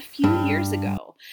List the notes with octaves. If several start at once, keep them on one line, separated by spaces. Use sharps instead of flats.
G2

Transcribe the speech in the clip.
few years ago